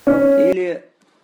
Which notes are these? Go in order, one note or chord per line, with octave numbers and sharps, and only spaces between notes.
C#4